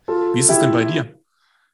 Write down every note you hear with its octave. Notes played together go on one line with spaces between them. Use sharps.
F4 A4
E4 G4